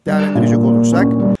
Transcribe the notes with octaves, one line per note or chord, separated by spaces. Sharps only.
G3
A#2
A#3
C#4
G3